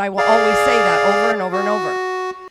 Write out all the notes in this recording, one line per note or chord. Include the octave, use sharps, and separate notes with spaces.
G#4 D5 F5
F#4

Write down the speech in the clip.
I will always say that over and over and over.